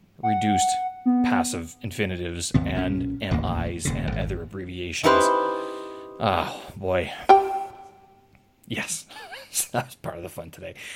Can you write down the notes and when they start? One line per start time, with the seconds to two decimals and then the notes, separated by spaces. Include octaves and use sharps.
0.23 F#5
1.06 B3
2.54 G#1 D#2 C3 B3
2.75 B1 A#2 G3 C#4
3.31 D1 A1 D#2 A#3
3.85 D#1 D#2 C#3
4.12 G#1
5.03 C#4 D#4 E4 G4 B4 C5
7.29 G4 G5